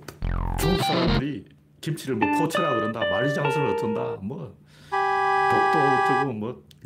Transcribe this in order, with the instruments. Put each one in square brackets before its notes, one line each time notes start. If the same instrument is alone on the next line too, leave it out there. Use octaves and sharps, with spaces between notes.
[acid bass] F1
[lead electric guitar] G4
C2 G5
F3 E4
[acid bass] F1 [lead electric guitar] C#2 A#3
[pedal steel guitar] D4 A5
D5 D#6
D5
A#4 A5
[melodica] G4 G#5 B5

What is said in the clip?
중국 사람들이 김치를 뭐 포체라 그런다, 만리장성을 어쩐다, 뭐, 독도 어쩌고, 뭐,